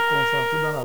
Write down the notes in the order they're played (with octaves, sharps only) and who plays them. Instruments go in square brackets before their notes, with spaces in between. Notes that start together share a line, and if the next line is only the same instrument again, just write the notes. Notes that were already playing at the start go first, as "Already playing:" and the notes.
Already playing: [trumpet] A#4